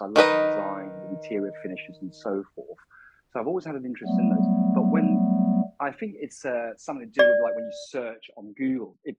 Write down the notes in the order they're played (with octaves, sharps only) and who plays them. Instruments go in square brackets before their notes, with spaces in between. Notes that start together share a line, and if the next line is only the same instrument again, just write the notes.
[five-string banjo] D#3 D#4 B4 D#5
[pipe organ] F#3 G3 A3 B3
[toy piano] D5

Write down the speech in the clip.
I love the design, the interior finishes, and so forth. So I've always had an interest in those. But when I think it's uh, something to do with like when you search on Google, it